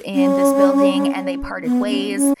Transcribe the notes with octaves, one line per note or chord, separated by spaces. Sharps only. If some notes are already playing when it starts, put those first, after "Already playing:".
C#4
B3
C#4
C#4